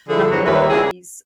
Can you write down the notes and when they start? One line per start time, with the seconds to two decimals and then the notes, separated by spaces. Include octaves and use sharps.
0.09 D3 F3 E4 G#4 A4
0.31 E2 G2 F3 F#3
0.46 D#2 D#3 G3 B4 C#5 E5
0.70 C#3 A#3 C4 E4 G#4